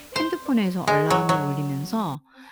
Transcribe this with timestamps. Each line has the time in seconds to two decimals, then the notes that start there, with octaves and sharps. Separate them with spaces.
0.16 C5
0.87 G#3
1.10 F#3
1.29 F#3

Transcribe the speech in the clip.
핸드폰에서 알람이 울리면서